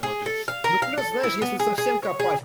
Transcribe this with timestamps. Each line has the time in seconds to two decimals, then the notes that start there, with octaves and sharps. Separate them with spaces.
0.03 G#4
0.26 A4
0.48 F5
0.64 A#4
0.82 F5
0.98 A4
1.23 E4
1.42 B3
1.60 G#4
1.78 G#4
2.03 C#5
2.19 G#4